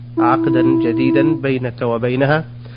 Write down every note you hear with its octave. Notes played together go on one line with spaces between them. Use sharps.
E4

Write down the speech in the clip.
عقدا جديدا بينك وبينها.